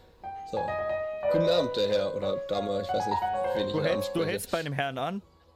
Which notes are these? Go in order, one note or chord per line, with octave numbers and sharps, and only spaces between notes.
G5
G#5
D#5
D#5
D#5
D5
B4
C5
C5
B4
C5
C#5
F5
F#5
G#5
A#5
F#5
C#5
C5
C5
C5
C#5